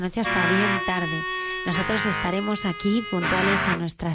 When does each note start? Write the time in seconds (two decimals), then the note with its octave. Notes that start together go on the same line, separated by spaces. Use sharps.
0.24 A#2 G3 A#3 F#4
1.72 G#2 D#3 G#3 G#4
3.21 E2 C3 D#3 F#3 A3 D4